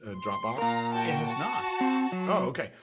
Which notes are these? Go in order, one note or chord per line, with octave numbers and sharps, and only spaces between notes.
C6
A#2 A#4 F5 A#5
F#4 G5 A5
F#4 A5
C4
F#3